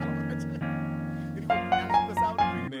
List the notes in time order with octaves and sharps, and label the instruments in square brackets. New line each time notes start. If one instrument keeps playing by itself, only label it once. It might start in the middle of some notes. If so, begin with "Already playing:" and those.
Already playing: [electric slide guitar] F2 D#3 A#3 C#4
F2 D#3 A#3 C#4
[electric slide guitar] F#2 F3 A#3 F4 [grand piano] F5
[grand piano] F#5
A#5
G#5
A#5
[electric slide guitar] F#2 F3 A#3 F4 [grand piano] G#5